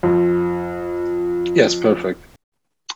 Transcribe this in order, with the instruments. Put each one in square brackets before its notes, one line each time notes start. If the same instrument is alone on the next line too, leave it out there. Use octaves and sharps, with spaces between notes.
[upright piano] F2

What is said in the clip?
Yes, perfect.